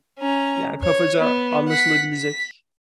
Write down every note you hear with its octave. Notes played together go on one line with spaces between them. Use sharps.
C#4 A#5
C#5
B3
F#5 B6
B6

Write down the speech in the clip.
yani kafaca anlaşılabilecek